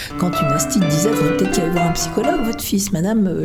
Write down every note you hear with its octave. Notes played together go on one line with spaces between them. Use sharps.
D3
D3 E5
C4
D3 D5
D3
B4
C4
G4
F4
B2 F5
E2
D4 F5